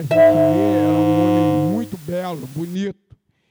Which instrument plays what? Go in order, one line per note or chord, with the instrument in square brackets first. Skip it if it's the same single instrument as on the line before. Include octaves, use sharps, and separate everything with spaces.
[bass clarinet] G#2 [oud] E5